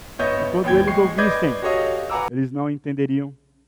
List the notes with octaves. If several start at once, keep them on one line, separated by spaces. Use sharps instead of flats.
G1 B3 C#5 D#5 E5 G6
A1 D#2 B2 G5 G#6
G#3 C#6 C7
B4 D5 D#5 D6 G6 G#6
F#4 G4 A4 C#5 D#5 F5
B4 F#5 G#5 A#5 D6 E6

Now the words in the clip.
Que quando eles ouvissem, eles não entenderiam.